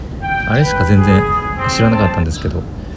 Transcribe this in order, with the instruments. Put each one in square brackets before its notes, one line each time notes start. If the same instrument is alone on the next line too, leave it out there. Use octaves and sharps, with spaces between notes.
[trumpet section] G5
B4
G#4
C4
A5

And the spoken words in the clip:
あれしか全然知らなかったんですけど